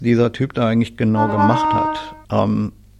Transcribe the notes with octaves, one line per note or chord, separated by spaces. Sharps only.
D4
G#3
D4
D#4